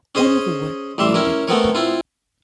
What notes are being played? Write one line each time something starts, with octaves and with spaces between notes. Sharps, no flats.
C#4 G#4 C5 D#5
A1 G3 E5 C6
C#4 E4 A#4
A3 B3 C4 A#4 C#5
C4 E4 F4